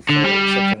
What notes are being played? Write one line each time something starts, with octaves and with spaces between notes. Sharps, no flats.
D3
G3